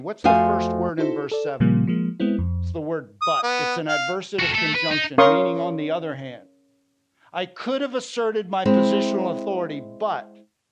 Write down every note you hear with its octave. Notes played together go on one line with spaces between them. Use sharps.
F2 A3 F#4 C5 F5 G#5
D#4 E4 F#4 A4 C5
A4 D5
A#2 C#3 F3 G3 A#3 C4
F3 G#3 A#3
G#3 B3 C4 E4
F2
D#6
B3
F5
F#4 A4
A3 A4
B4
D#4
C#4 A#4 F5 C6 C#6 D#6
G#3 C4 E4